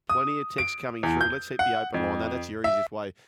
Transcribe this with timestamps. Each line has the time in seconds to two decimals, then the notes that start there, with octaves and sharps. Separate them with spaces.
0.10 D#6
0.58 D7
1.03 E2
1.21 G6
1.59 F#5
1.94 F2
2.64 E5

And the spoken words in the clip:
Plenty of texts coming through. Let's hit the open line. No, that's your easiest way.